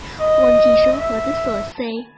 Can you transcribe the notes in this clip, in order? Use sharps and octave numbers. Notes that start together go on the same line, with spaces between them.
D#5
E5